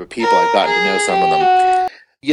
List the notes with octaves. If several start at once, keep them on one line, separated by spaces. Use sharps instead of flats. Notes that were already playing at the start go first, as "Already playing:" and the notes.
A#4
G#4
G4
F#4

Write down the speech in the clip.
of people. I've gotten to know some of them. You